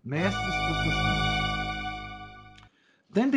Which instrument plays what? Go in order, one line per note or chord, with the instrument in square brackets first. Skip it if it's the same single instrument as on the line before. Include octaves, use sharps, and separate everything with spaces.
[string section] G#1 F#5 D6